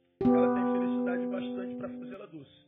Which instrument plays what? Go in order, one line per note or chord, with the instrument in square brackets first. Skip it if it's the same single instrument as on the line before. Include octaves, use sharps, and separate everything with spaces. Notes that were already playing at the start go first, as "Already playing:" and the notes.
[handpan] B3 G4